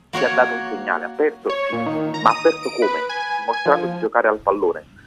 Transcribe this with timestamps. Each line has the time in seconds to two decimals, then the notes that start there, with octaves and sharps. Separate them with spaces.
0.13 A#3 F#4 A#4 C#5
1.49 C#5
1.73 A#2
1.86 D#3
2.14 A#5
2.30 D#6
2.63 D7
2.82 B4
3.09 G#5
3.53 G#5
3.66 F3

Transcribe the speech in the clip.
ti ha dato un segnale, ha perso sì, ma ha perso come? Dimostrando di giocare al pallone,